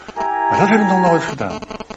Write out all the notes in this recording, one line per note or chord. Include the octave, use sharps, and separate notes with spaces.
E4 G4 A#4 G#5 A#5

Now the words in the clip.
Maar dat heb ik nog nooit gedaan.